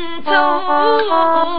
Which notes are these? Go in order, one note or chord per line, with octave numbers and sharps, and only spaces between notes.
D4
D4
E4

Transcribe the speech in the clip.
秋